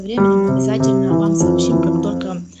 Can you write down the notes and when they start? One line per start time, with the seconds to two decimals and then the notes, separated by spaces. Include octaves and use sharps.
0.17 G3
0.48 C3
0.80 C3
1.10 E3
1.40 F2
1.71 E3